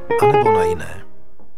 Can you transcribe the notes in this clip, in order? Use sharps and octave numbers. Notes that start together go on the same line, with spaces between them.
A#4
G#4
G#4
A4